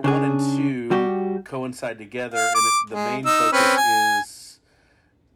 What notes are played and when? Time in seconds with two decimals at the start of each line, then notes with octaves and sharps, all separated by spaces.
0.04 C#3 D4 G#4
0.91 G3 F#4 G4
2.34 F5
2.55 D6
2.90 G#3
3.26 D#4 E6
3.52 C4 C#4 B4
3.76 G#5